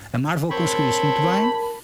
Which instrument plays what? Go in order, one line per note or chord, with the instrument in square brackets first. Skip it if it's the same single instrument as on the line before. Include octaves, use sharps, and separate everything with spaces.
[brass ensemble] G1 G#2 A5 [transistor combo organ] C4 C#5 [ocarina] A#4 [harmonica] B5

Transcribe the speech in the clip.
A Marvel conseguiu isso muito bem.